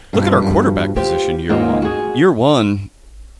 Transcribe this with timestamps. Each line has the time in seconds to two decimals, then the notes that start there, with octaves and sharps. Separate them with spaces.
0.13 G2 B2 F3
0.96 F4 G4 C5
1.49 G#2 D#3 A#3 C4 D#4 F4
1.82 F#4 G#4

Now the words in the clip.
Look at our hmm. quarterback position year one. Year one,